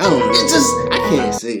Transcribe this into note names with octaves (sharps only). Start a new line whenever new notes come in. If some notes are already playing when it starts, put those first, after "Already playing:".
E1 B4 B5
B5
A#3 C#5 C#6
E1
E1
A#5
G#3 B4 B5
F#5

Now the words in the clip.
I don't know. It just- I can't say.